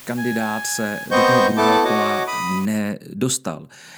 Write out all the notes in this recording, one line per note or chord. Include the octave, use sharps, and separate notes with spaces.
G#5
B3 C4 C5 D#5 C#6 G6
A3 B3 E4 A4 A5 D6
F#4 C#5 D#5 D6
B5 D#6